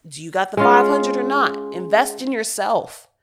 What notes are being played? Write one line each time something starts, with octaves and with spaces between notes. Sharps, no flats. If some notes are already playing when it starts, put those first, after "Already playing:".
G#3 C#4 F4 G#4 C6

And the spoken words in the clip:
Do you got the 500 or not? Invest in yourself.